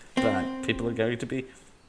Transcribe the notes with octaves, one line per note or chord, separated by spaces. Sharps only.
C4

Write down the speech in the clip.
but people are going to be.